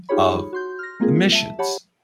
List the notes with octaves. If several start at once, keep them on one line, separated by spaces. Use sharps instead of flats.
D#4 F4 G4 G#4 C#5 B5
F#4 C6 G6
F6 A#6
G#3 A#3 C4 F4 G#4 A#4
E5 A5
G4 C#5 F#5 A5 B5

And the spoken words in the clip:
of the missions?